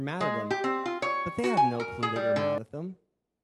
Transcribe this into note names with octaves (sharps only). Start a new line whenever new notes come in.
G#3
G4
C4
F4
C#5
F#4
G#5
A#4
G#4
G3
D3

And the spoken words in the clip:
mad at them. But they have no clue that you're mad at them.